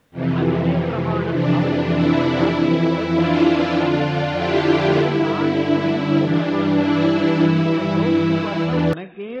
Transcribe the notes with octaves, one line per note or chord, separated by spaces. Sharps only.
F2 C3 E3
F2 C3 E3 D4
E4
F2 E3
D4 F4
F2 D3
E4 G4
G2 D3 E4
G2 E3 D4
E4
G2 E3
E2 E3 D4